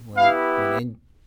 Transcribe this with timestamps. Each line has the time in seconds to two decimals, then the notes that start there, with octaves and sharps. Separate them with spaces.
0.16 B3 E4 G4 F5